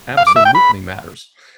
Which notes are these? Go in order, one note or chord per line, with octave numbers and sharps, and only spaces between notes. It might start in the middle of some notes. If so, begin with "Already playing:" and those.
F5
D6
E5
G5
B5